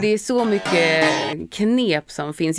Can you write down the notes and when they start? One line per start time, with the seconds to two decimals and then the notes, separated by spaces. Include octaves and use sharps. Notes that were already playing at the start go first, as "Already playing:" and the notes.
0.38 F#2 A2
0.65 F#2 G3 D#4 E4
1.01 C#3 E3 D#4 G#4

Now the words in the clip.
det är så mycket knep som finns.